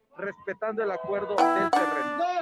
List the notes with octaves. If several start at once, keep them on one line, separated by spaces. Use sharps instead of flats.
B3 E4 F#5 G5
D4 D#4 F#5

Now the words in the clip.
respetando el acuerdo del terreno. ¡No